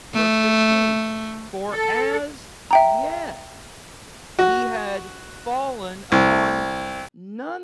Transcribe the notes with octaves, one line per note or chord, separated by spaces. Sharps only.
A3
A4
E5 G5 A#5
F#4
C2